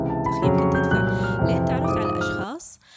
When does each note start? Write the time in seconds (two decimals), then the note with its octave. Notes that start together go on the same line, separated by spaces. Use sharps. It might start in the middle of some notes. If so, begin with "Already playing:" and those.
Already playing: C#2 C3 E3
0.10 A5
0.26 B5
0.42 F2 C#3 F#3
0.58 C#6
0.75 G6
0.91 C2 A#2 F#3 F#6
1.07 F#6
1.24 F6
1.39 F2 C3 E3
1.84 D6
1.88 G#2 F3 D#6
2.05 D#6
2.21 F6